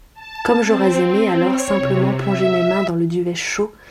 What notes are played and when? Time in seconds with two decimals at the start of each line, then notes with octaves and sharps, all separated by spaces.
0.14 A5
0.63 C4
1.46 C#5
1.79 C3
2.15 E5